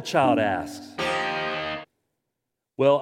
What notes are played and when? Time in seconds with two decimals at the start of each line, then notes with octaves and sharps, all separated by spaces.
0.22 G2 B3 D4
0.99 F3 A#3 D#4 G4